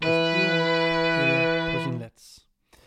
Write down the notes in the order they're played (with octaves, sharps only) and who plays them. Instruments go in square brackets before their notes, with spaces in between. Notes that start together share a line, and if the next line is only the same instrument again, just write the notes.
[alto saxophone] E3 [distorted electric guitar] B4